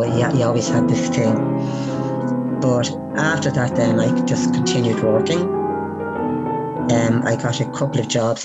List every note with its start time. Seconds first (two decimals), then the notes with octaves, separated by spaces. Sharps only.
0.04 F2 C#3 E3 A3 C#4
0.36 C4
0.65 F2 C#3 E3 A3 B3
0.97 C4
1.26 C3 E3 G#3 C#4
1.48 C#4
1.67 C#4
1.87 C3 E3 G#3 C4
2.18 B3
2.48 F#2 D#3 G#3 C4
3.10 F#2 D#3 G#3 C4
3.40 C4
3.71 E2 C#3 F3 C4
4.01 B3
4.31 E2 C#3 F3
4.62 F#4
4.93 F#2 D#3 G#3 G4
5.14 F#4
5.33 G4
5.54 F#2 D#3 G#3 G#4
5.70 A#4
5.85 G#4
6.00 A#4
6.15 E2 C3 D#3 A4
6.46 A4
6.76 E2 C3 D#3 B4